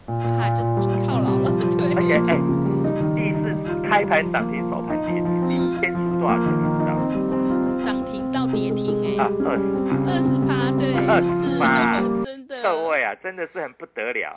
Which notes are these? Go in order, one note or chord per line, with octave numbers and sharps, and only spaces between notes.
A#2
A#2
A#2
A#2
G3
G3
C3
G3
F3
F3
F3
F3
A#3
C#3
C#3
G3
D#4
D#3
G3
D#4
G3
F4
G3
G3
F3
A#3
F3
F3
D#4
F3
F3
C4
F4
F4
F3
F3
A#3
D#3
D#3
D#4
C4
G3
C4
F4
C4
C4
C4
C4
C3
G#3
G#3
G#3
G3
G3
C#4
G3
C4
C#3
C4
C#3
G3
C4
G3
F4
F3
F4
C#4
A#3
A#3
G3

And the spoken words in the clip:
啊，就就套牢了，对，而且哎，第四只开盘涨停，收盘跌停，嗯你先输多少钱你知道吗？哇，涨停到跌停，哎，啊，二十趴。二十趴，对，20%是 真的，各位啊，真的是很不得了。